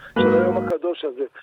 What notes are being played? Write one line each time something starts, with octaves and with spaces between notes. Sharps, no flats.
G#2 F#3 A#3 B4